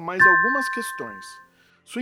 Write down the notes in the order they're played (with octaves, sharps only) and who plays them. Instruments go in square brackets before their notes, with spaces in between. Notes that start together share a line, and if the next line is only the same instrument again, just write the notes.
[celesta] C6 G6 A6